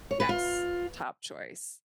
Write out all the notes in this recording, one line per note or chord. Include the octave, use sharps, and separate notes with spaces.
C#5
B4
F4